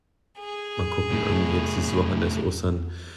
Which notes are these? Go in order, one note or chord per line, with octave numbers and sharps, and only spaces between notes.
G#4
C2 A2